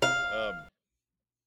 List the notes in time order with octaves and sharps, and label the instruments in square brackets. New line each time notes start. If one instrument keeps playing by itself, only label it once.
[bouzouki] F5